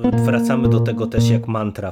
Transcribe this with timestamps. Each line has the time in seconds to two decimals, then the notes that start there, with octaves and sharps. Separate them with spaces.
0.04 B3
0.12 A#2 A#3
0.65 A#2
1.17 A#2